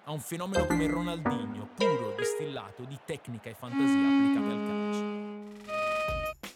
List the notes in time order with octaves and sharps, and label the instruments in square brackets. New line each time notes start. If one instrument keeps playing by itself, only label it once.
[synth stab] D#2 F3 C5 G6
A1 F3 D4 B6 C7
G2 A#3 B3
A#4 C5 B5
G#4 A#4
[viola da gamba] C#4
G#3
D#5